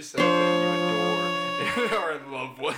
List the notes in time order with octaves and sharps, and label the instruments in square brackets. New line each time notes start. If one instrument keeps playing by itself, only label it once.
[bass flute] F3 [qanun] D4 C5 [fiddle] C#5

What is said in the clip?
said that you adore and are in love with.